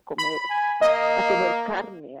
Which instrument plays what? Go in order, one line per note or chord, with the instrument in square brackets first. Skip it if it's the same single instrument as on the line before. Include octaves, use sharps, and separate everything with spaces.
[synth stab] B5
[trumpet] G#5
[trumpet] A#3 [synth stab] D#5